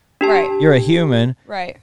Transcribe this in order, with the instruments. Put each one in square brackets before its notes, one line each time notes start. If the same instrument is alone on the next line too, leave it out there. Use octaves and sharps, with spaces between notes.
[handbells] D4 G4 A5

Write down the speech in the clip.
Right. You're a human, Right.